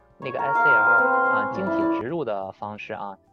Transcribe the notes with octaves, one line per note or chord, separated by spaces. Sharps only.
C#5
A#4
F5
C5
B4
C4
C6
C#4
D5
E4
D5